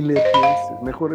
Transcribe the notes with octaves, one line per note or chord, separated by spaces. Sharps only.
D#5
C5
B5
F5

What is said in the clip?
le pienses, mejor